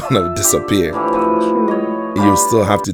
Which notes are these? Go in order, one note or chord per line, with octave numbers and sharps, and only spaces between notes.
F4 E5 A5
D3 G4
A2 E3 F3 G4
F3 C4 F#4 B4
C#5 D#5
G3 D4 F4 G4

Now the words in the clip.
gonna disappear True. you still have to